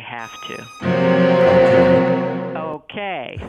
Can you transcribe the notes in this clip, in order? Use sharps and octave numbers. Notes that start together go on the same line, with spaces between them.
D#6
C3 F3 F#3 A#3 C4